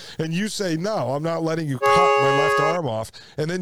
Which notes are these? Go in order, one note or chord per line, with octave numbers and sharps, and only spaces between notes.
G#4 C#5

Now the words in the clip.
and you say, "No, I'm not letting you cut my left arm off." And then